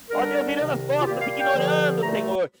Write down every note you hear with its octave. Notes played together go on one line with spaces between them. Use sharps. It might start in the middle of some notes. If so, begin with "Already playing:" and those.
D#2 D3 G3 D4 A#4
C2 C3 D#3
F4
A#2 G3 A#3 G4
F5
G5
G2 D3 F3
C2 A#2 A3 A#5